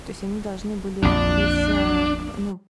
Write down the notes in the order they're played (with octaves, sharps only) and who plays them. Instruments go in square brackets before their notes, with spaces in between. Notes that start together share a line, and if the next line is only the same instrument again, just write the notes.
[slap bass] A#1 F2 [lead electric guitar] D4